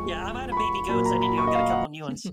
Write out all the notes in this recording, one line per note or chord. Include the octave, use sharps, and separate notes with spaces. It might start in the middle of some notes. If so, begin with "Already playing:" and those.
Already playing: F2 F3 G#3 C#6
B5
C#6
A#2 F#3 A#3 B5
A#5
B5
C#6
D#5
F5
F#5